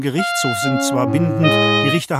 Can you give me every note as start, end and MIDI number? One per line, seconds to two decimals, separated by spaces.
0.18 0.93 77
0.64 1.15 61
1.04 1.90 45
1.42 1.90 56
1.42 1.97 75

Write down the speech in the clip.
Gerichtshofs sind zwar bindend, die Richter